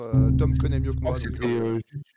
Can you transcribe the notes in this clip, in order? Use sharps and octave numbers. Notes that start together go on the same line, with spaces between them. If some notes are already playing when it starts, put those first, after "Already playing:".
D1 C3